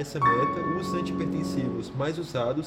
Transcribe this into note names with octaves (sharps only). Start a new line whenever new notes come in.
F#1 C#2 F#2 C#6 A6